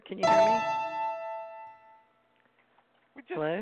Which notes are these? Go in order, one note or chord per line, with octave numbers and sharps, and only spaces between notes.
E5 A5